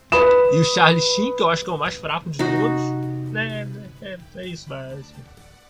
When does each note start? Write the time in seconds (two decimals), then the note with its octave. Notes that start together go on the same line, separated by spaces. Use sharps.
0.12 B4 B5 D#6 E7
2.39 C3 D#4 F#4